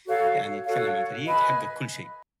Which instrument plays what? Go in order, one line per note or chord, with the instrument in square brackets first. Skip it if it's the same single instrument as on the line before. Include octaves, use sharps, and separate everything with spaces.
[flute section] F#4 A4 C#5 F5
F#4 A4 C#5 F5
B4 D#5 G#5 B5